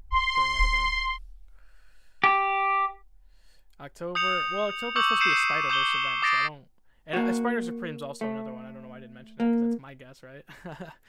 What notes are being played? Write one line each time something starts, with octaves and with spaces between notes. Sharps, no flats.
C6
G4
D#6 G6 C#7 F7
C#6 D6 E6 G6 C#7 F#7
G6 C7 C#7 D#7 E7
D6 G6 F#7 G7
D6 D#6 A6 A#6 C7 D7
A#3 F#4
A3
A#3